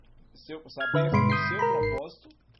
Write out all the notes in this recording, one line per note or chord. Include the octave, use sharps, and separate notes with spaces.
F6 G#6
D3 B4 E5
G2 B2 G#3 B5 C6 D7
D#6 G6 B6 C7
A#4 A#5 B5
G#1 C7